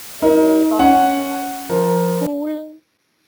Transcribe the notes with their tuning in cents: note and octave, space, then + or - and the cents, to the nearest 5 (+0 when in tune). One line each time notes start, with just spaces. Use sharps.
D#4 +35 A#4 +25
C#4 +0 F#5 +0
F3 +0 A#4 +15